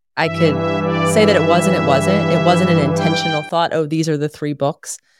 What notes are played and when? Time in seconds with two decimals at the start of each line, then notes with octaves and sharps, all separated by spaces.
0.21 G2 E3 E5
0.52 E5
0.82 D5
1.13 E5
2.96 G5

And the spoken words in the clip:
i could say that it wasn't, it wasn't. It wasn't an intentional thought, oh, these are the three books